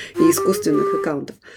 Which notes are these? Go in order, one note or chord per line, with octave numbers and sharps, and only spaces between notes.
F4
G4
G#4
G#4
G4